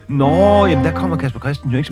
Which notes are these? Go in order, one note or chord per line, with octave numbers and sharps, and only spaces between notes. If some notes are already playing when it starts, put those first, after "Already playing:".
F2 C4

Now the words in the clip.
Nå, jamen der kommer Kasper Christensen jo ikke.